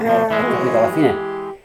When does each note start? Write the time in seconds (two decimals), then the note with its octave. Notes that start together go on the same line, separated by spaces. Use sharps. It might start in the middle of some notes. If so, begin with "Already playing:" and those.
0.06 B2 F3
0.30 E3 G#3 E5
0.47 F#4
0.92 G4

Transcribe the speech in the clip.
Eh. capito, alla fine